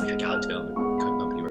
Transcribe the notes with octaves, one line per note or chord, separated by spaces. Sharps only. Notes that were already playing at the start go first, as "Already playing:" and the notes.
Already playing: G#2 G#3 B3 F6
F6
G#2 G#3 B3 C#6
B5